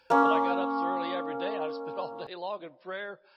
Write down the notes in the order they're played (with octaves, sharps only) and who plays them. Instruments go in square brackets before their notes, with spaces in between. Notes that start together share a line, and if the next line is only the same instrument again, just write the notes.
[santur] A#3 C#4